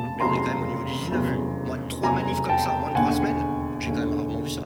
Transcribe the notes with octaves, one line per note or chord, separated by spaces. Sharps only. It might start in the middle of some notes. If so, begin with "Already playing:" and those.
Already playing: F1 E2 C#3 A5
F1 E2 C#3 F#3 A#5 C6
F1 E2 C#3 F#3
F1 E2 C#3 F#3 G#5 A#5
G5 A5
E1 D#2 D3 F#5 G#5
E1 D#2 D3